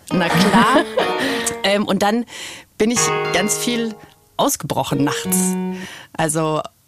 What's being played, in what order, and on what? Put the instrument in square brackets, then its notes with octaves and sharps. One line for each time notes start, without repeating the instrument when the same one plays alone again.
[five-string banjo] D#4 C5
A#3 D4 D#4 G#4 B4
A3
D4 D#4 F#4 A4 A#4
A#3
[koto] D#3 F#4 G#4
F5
[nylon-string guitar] A#4
F#3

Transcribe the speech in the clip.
Na klar. ähm, und dann bin ich ganz viel ausgebrochen nachts. Also